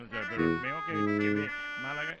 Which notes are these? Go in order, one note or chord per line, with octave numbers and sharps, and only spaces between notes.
C#4
D4
E4
E2 F#4
G#4
G#2 G#4
E4
D4
D4
D4